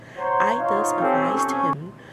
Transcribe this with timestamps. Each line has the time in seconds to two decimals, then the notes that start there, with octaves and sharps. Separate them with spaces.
0.18 C5 C#5 F#5 A#5 C6
0.59 D#4 F4 C#5 F5
1.02 C4 G4 A4 C#5 G#5
1.33 C#4 G#5 C#6